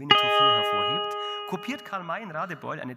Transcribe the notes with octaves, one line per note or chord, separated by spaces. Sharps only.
G#4 D#5